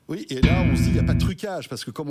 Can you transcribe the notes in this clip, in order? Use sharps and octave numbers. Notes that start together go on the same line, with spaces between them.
A#1 E2 A2 C3